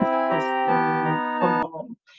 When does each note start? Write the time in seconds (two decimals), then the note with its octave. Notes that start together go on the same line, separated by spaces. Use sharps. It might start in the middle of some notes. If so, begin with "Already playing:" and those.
Already playing: C4 E4
0.11 G#5
0.29 G4 A#5
0.67 B3 A5
1.04 D#4 A#5
1.40 B3 A5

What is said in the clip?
pues mm, como